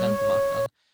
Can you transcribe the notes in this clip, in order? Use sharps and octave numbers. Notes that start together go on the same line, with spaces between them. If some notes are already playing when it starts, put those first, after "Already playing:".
Already playing: C#5
D2 C#3 E3